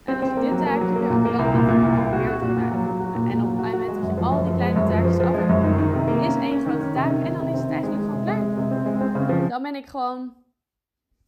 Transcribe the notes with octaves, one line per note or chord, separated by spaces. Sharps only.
C4
C4
A#3
F#3
A#3
F#3
A#3
A#2
A#3
C2
A#2
A#2
C2
C2
F#4
F#4
A#2
A#2
F#3
F#3
F#4
A#2
A#2
F#3
F#4
F#4
G#3
F#2
F3
F#2
F3
G#3
F#2
F3
F3
F3
G#3
F#2
D#3
D#3
C3
A#3
C#4
C#4
C#4
D#3
C#4
C3
D#3
D#3
C3
C4
D#3
G#3
G#3
C3
G#3
G#3
C3
C4
G#3
C4
C#3
F3